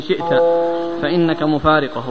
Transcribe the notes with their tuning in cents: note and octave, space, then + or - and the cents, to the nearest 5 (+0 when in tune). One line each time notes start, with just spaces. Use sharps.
E3 +45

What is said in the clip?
شئت فإنك مفارقه